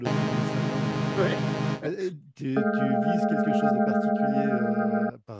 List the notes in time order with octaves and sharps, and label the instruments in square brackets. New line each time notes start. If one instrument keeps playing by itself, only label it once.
[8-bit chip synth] C3 D#3 G#3
[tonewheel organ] G#3 A3 D#5 F5 G5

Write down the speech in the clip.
de ton Instagram, donc euh, ouais. euh, tu, tu, vises quelque chose de particulier euh, par